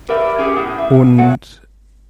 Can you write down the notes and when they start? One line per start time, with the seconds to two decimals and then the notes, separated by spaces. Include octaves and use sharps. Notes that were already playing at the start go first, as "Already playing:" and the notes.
0.09 G4 A#4 B4 D5 E5
0.38 C#4 G4 G#4
0.56 A2 B3
0.78 E5
1.18 F#3 A3 F#4 F#5